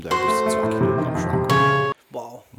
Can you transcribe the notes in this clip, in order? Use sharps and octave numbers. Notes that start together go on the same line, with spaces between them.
F#4 C5
A3
A3
A2
C3
D#3
F2
C3
C#3 C#5